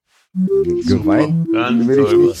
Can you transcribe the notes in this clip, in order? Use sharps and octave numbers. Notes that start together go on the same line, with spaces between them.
F#3
G4
F4
B3
D#4
E3
E4
A#3
G#4
F4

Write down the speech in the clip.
geweint, ganz will ich toll, nicht was.